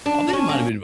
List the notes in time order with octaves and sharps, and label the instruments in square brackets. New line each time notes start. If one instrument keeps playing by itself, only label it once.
[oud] D4
D4
C#4
A#3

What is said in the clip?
I'll bet it might have been.